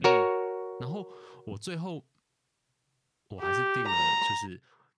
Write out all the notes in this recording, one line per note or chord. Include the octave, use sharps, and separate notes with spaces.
F#4 A#4 C#5
G4
A#5